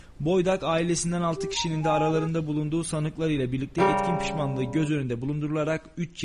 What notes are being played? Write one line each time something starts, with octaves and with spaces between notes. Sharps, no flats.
G4
A#5
D#4
G#5
G#4
C#3 G3 A#4